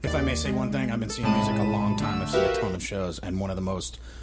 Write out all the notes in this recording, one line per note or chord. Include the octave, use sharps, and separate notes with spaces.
D#2 D5
G#3
A4
A2 C3 G#3 A5 B5 D#7
D3 A3 E6
F#4 G4 A#4 B4 E5 F5